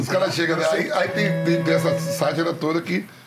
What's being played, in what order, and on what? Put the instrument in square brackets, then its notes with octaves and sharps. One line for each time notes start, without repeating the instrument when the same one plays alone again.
[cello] E3 C#5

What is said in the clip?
os caras chegam, né? aí, aí tem, tem, tem essa sátira toda que